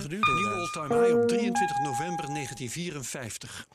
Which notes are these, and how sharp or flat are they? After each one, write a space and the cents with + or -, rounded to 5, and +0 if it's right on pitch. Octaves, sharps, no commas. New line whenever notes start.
D#6 -40
A#3 +20
G#5 -30